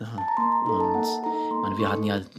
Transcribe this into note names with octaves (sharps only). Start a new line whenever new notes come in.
A5
A#5
A#3 C6
A#5
D#4 A4 A#5
A5
A#3 F#5
D#4 A4 A#5
A#3 C6
D#4 A4 C#6